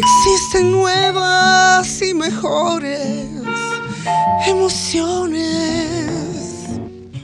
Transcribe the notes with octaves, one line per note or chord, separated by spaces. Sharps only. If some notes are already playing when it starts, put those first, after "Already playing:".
B5
F#5
A#4
D#5 F5 A5
E1 A#1 B3
B2
G#1 D3 E3 F3
F3
F#2 A2 A#3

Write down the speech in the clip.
existen nuevas y mejores emociones.